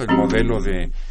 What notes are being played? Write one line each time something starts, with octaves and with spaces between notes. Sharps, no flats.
F3 C4 C#4 F#4 G4